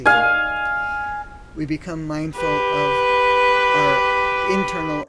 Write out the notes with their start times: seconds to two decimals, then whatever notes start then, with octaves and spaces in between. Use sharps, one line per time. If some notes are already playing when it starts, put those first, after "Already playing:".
0.06 F5 G#5
2.37 G4 B4